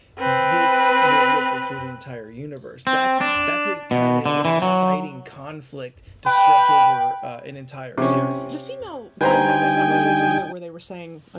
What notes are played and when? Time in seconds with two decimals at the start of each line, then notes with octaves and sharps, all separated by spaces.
0.19 C4 B4
2.87 C4
3.21 D4
3.91 B2
4.26 D3
4.45 E3
4.62 F#3
6.26 B4 G5
7.98 C3 C#4
9.21 D3 G3 D#4 B4 C5 G5 G#5 A#5